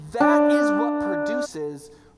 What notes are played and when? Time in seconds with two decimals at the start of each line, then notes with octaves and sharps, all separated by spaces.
0.20 D4